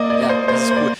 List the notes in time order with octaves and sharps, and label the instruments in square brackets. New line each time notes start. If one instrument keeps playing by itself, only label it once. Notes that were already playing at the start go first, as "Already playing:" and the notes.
Already playing: [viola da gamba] A#3 [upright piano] D5 D#5
[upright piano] D5
D5
C5
[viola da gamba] A#3 [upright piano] C5
[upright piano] C5
D5